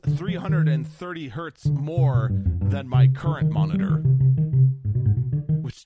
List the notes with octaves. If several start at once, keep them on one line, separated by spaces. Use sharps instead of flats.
D3
F3
D#3
D3
C3
B2
G2
F2
G2
C3
D3
D#3
D#3
G3
D#3
C3
C3
D#3
C3
G#2
B2
G#2
B2
D3
D#3